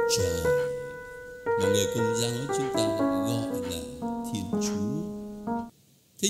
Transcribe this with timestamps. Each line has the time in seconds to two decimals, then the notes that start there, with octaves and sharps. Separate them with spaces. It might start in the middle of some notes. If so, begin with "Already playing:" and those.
Already playing: A#4 B4
0.19 B4
0.45 B4
1.46 A#4
1.63 B4
1.98 A#4
2.49 G4
2.74 E4
2.87 E4
2.99 C#4
3.50 B3
4.02 A#3
4.53 G#3
5.47 A#3